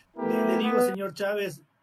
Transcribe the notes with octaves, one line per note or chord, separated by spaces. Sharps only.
A3 B3 E4 G4 A#4
B3